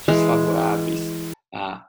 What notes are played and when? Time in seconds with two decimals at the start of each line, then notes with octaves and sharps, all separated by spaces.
0.08 E3 G#3 F5